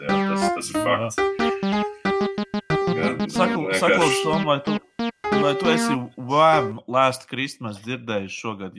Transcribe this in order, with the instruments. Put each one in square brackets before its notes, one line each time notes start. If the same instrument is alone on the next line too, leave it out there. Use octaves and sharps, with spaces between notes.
[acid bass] G3 [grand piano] G4
[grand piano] F4
D#4
G4
[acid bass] A#3 [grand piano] G4
[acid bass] G3
[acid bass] G#3 [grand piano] G#4
[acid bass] G3 [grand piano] G4
[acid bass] G#3
G#3
G#3
[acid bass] D#3 [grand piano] G4
[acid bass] F3
G#3
G#3
A#3
[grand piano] G4
[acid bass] G3
G#3
A#3
[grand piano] G#4
[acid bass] G#3 [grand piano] G4
[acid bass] A#3
[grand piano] G4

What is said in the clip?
Jā. Tas, tas ir fakts. Jā. Saklūdzu, Tom, vai tu, vai tu esi Wham Last Christmas dzirdējis šogad?